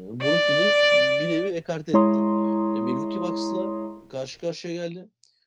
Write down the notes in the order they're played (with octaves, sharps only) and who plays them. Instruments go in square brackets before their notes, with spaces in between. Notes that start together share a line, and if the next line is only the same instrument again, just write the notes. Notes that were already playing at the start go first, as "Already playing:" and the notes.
[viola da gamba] D5
[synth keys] G#3 E4 C#5 A#5 C6 D#6